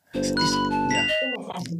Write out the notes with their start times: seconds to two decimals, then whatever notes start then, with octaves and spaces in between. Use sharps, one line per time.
0.14 G1 C5
0.37 B5 F#6
0.51 B5
0.70 A5
0.91 B6 F7
1.09 D#5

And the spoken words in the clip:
ya.